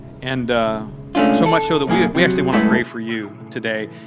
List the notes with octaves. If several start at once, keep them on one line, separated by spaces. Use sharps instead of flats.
G#3 A3 C#4 D4 F4
A4
B1 F#2 A#3 G#4
C3 F#3
F#2 G#3 A3 B3 E4 A4